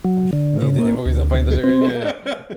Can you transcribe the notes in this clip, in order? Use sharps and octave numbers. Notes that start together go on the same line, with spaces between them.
F#3
D3
C#3
A#3
D2
C4